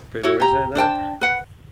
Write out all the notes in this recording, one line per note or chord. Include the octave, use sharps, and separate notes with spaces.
E4 F#4 C#5
G4 A#5
D4 C5 G5 A5
B4 F#5